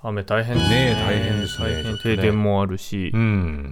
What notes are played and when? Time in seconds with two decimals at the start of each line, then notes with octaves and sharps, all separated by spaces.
0.54 C2 B2 E3 G#5 F#6
0.91 F#6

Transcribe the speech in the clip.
雨大変ですね。大変ですね。ね。停電もあるし、うん。